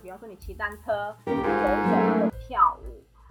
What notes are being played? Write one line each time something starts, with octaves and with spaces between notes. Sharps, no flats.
D#2 C#4 G4 A#4
G#2 F4 C5
F#3 A#3 C#4
A3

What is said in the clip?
比方说你骑单车、游泳或跳舞。